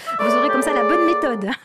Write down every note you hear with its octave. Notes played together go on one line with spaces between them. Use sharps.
E5
A3 B4 C#5 D5
G4 G#4
A#3 G#4 D5
F#5